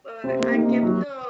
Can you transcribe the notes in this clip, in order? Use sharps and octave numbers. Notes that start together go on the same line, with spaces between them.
C3 C4
A#3
A#3 D#4
C3
F#3